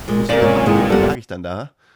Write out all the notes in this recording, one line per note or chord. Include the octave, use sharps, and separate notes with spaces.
A#2 G#3
A#2 A#4 D5
G#2 C3 C#4
A2 D#3 G#3
F1 F#2 G3 B3 A4 F#5